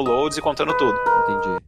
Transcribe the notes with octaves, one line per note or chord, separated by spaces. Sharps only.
D#5
B4
A#4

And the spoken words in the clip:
loads e contando tudo. Entendi.